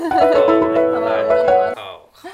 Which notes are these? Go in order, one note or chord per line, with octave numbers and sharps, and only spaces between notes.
F#5
B4 E5
A4 C#5
E4 A4
E4 A4
B4 E5
B4 E5
C#5 F#5